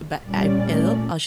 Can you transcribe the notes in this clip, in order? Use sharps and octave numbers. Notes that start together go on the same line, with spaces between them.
A#2 G3 C#4 D5
A#2 A3 C#4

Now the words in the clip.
bij- eh, als